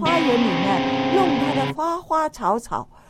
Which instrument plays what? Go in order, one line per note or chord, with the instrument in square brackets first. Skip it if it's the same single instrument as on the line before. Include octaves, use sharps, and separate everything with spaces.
[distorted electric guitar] C#3 B3 [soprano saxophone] C4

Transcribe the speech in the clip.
花园里面弄他的花花草草，